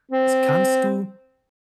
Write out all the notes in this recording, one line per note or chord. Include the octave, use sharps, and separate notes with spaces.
C4